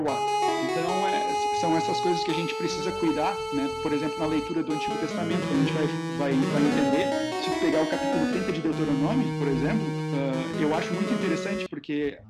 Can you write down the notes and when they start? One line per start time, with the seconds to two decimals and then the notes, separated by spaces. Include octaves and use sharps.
0.08 G#4
0.28 G#4
0.42 F#4
0.48 E4
0.69 F#4
0.89 G#4
1.09 G#4
1.28 G#4
2.29 A4
4.70 G#4
4.90 A3
5.10 G#3
5.31 F#3
5.42 E3
5.54 D#3
5.66 E3
6.31 D#3
6.42 F#3
6.50 G#3
6.57 A3
6.65 B3
6.72 C#4
6.92 C#4
7.12 D#4
7.32 F#4
7.43 F#4
7.52 E4
7.72 D#4
7.92 C#4
8.12 B3
8.33 A3
8.72 D#3
10.33 E3
10.54 G#3
10.74 A3
10.94 F#3
11.07 G#3
11.20 F#3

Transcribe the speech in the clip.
what? Então, é, são essas coisas que a gente precisa cuidar, né? Por exemplo, na leitura do Antigo Testamento, quando a gente vai, vai, vai entender, se tu pegar o capítulo 30 de Deuteronômio, por exemplo, uh, eu acho muito interessante porque